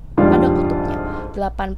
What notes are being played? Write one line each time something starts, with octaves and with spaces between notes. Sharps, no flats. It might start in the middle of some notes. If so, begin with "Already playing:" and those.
F#1 F2 G#2 G3 D4 F4